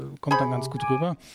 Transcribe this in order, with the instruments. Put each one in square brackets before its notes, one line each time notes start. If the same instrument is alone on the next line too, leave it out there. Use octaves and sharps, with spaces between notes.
[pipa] G#4 B5 [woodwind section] C5 C#5
[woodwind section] C3
G#5 D6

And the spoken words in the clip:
kommt dann ganz gut rüber.